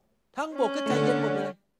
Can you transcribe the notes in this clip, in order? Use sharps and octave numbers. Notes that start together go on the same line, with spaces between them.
C#4
D3 A3